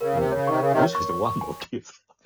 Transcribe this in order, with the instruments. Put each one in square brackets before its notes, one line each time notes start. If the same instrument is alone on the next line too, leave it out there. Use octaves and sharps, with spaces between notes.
[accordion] C#3 [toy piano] A#4
[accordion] C3 [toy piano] A#4
[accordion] C#3 [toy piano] C#5
[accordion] C3 D#3 [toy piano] C#6
[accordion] C#3 [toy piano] A#4
[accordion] C3 D#3
[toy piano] C#5
C#6
C#6
C#6
G#5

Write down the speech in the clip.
うん。もしかして終わんの？っていうさ。